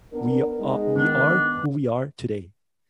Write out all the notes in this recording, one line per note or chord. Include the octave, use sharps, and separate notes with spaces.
B3 D4 A#4
G#3 B3 D#4
D#3 B3 D4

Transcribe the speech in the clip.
We are, we are who we are today.